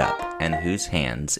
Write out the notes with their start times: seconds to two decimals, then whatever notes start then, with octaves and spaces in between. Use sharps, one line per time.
0.01 G4 A#4
0.19 F4
0.53 F5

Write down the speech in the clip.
up and whose hands